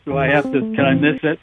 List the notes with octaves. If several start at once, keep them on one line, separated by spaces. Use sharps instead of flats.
E2 D#3 G#4
G#4
C4
A3
A2 E3 C4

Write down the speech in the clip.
Do I have to? Can I miss it?